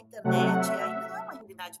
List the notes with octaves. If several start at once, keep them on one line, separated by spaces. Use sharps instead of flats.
C3 F#3 A3 F#5
E5